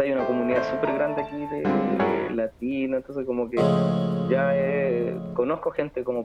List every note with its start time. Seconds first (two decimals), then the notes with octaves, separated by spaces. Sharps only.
0.19 A3 G4 C5
0.51 G#1 C5
0.85 D5 A5 A#5
1.18 A5
1.65 D3 G3 G#3 C4 F4
1.99 G2 E4 G#4 A#4 C#5 F#5
3.57 A2 C#3 F3 G#3